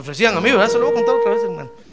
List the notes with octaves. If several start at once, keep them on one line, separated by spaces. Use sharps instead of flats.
G#2 F#3 A#3 B4
G#1 F#2 F3 A#4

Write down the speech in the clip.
ofrecían a mí, ¿verdad? Se lo voy a contar otra vez, hermano.